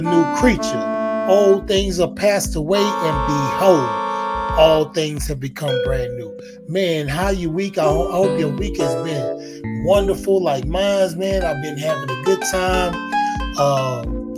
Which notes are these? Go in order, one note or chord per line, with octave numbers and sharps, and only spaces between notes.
D4
A3
A4 A#4 C5 C#5 D6
B4 C5
D4 F#4 G4 D6
D3 G3 B3 B4
E4 G#4 B4 D5 E5
A2
G4
G5
C#5
C5
A4
G5
F#4
A4
C5
G#5
C5
D#6
E5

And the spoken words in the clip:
new creature. Old things are passed away, and behold, all things have become brand new. Man, how you week? I hope your week has been wonderful, like mine's, man. I've been having a good time. Uh,